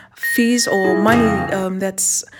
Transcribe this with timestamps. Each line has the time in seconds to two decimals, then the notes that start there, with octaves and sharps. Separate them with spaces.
0.23 A#6
0.84 E4 F4 G#4
1.08 F2 C#3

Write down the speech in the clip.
fees or money um, that's